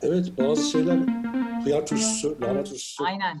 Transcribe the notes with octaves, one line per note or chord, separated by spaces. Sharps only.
A#3
D4
C4
C4
A#3
A#3
C4
A#3
A3
G3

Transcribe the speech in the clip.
Evet bazı şeyler hıyar turşusu, lahana turşusu Aynen.